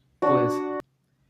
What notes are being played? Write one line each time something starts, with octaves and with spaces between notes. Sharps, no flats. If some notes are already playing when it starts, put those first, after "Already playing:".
D4 F#4